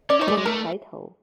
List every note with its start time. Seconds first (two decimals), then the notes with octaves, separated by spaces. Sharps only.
0.10 C#4 D5
0.19 D#4 C#5
0.27 A3 D5
0.37 G#3
0.45 A3 A#4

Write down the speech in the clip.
猛抬头，